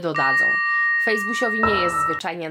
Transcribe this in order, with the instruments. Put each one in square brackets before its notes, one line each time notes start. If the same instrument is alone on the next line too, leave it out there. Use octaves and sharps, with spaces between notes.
[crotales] D6 A#6
[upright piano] E6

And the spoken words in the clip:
dodadzą. Facebookowi nie jest zwyczajnie